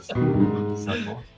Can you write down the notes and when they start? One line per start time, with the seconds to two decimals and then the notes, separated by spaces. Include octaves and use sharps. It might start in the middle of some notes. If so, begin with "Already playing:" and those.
0.15 B2
0.21 D#3
0.28 C3
0.34 G2
0.40 G#2